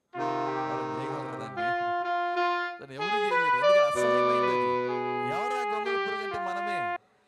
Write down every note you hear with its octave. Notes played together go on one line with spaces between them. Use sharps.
C3 D#3 F4
G4
G4
F4
F4
F4
G#4
B4
D5
B2 D5
B4
G#4
G4
F4